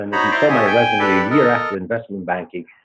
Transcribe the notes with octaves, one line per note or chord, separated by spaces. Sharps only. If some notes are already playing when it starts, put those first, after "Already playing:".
D#4 F#4 C5 C#5 A#5 B5
E4 C5 D5 A#5 C6 D6
G4 A4 C#5 D#5 E5 G#5
G5 G#5
D4 G4 A4 B4
A4 A#4 D#5